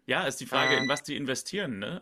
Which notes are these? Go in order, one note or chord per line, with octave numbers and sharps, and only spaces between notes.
C3 B6